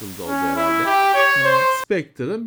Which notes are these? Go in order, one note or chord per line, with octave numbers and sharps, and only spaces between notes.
C#4
E4
G4
C#5
C5